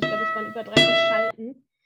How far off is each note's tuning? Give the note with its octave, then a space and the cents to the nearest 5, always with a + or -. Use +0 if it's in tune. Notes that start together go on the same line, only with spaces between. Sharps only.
E5 -25
E5 +15